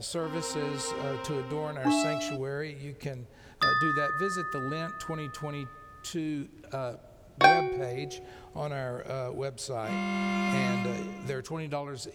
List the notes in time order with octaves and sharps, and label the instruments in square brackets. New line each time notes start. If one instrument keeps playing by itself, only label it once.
[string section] C4 A#4
[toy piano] D4 C#6 [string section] E5 E6
[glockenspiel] D#6 A6
[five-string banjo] F#4 G5
[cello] G3 F4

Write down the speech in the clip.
services uh, to adorn our sanctuary, you can uh, do that. Visit the Lent 2022 uh, webpage on our uh, website, and they're $20